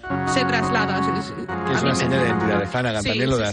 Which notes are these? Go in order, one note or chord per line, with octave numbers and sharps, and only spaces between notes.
F#4
F#2 C#3 F#3 C#4 F4
D#4 F#4
F#4
C#4 F4
C4 D#4
C#4
C#4
F#2 F3 G#3 F#4 A#4
G#4 C5
C5 D#5
G#4 C5
F#4 A#4
F#4 A#4
F4 G#4